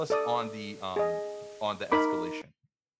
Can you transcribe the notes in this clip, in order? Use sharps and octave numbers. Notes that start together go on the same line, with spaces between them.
A4 D5 D#6
G#4 D#5
D#4 A#4 B5 D6